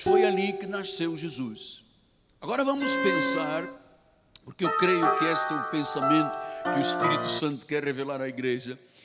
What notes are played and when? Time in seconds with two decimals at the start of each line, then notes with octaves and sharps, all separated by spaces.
0.06 F#4 G4 G5
2.78 C#4 C5
4.64 A4 D#5
5.02 F#4 G4 D#5
6.02 E5
6.65 F3 D4
7.00 A#2 D#5 B5